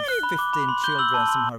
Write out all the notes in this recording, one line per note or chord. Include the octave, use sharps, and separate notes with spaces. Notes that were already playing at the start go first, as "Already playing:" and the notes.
Already playing: G7
F#6
B5
D6
B5
C6
G6 G7
E6 F#7
A5
C6